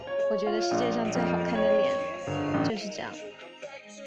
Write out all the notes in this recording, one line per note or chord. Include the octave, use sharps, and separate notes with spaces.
C#5
F4
A#1
F2
C#5
G1
A1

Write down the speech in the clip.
我觉得世界上最好看的脸就是这样，